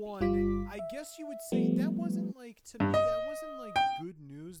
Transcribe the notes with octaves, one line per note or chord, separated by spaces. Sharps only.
G1 G3 F4 D6 B6
E5
F3 G3 A3 B3
G2
D#5
G5